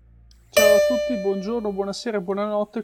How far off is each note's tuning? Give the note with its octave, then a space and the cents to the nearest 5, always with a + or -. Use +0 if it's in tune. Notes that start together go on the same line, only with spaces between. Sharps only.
D5 +20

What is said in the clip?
Ciao a tutti, buongiorno, buonasera e buonanotte,